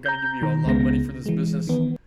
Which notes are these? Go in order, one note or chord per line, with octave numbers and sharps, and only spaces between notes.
A#5 G6
B2 D#3 A#5
C#2 C#3 G#3 B3 A#6
E3 G#3
D#3 B3